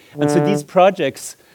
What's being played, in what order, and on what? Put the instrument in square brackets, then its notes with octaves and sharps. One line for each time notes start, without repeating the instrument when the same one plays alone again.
[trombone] D3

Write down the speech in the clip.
And so these projects